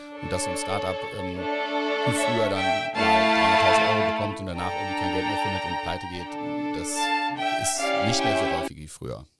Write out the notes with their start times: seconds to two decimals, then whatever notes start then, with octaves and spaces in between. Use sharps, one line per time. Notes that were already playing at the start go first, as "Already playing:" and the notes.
Already playing: D4
0.16 A4 C#5
1.36 A3 D4 A4
2.17 C#5 E5
2.57 E5 G5
2.97 A3 E4 A4 F5 A5
4.57 D4 A4 G5 A#5
6.18 D4 A4
6.98 F5 A5
7.38 E5 G5
7.78 C#4 E4 G4 D5 F5
8.18 E5 G5